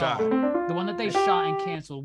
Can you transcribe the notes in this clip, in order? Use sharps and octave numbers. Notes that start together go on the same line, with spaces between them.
A3
C4
D4
F4
G4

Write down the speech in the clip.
shot. The one that they I- shot and canceled.